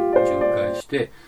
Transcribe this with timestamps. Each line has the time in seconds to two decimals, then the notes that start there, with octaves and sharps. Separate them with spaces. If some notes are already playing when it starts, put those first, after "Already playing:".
Already playing: F4 G4
0.13 D5
0.16 C5
0.41 D5